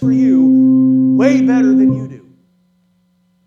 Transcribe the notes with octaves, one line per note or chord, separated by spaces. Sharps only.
C3 C4